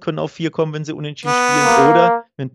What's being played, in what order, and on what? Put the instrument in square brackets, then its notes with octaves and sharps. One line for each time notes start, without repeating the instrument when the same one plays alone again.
[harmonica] B3
[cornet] A#3